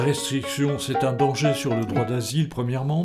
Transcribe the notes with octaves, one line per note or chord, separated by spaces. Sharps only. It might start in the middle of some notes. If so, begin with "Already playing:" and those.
Already playing: A#4
C#4
C#4 C#5
C#4 D5
A#4 G5
C#4 G5
C#4 E5
F#4 E5
E4 F#5